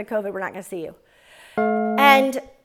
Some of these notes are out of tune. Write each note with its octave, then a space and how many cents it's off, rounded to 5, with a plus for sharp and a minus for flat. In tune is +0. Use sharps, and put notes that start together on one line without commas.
A3 -30 F5 +20